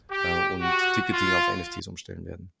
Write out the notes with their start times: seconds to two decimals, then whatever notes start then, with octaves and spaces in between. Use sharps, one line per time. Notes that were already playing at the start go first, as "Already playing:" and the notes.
0.10 G4
0.61 F#4
1.13 F4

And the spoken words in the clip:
äh, und Ticketing auf NFTs umstellen werden.